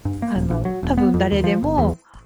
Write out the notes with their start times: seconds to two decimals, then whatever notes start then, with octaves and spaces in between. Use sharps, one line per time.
0.05 G2
0.22 A#3
0.36 D#1
0.50 A#1
0.65 F#3
0.83 E1
0.98 B3
1.14 F2
1.32 D#2
1.44 F3
1.63 G1
1.78 E2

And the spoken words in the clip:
あの、多分誰でも、